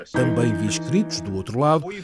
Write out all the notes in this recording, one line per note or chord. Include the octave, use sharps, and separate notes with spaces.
E3 D#4 G6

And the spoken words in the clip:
Também vi escritos do outro lado,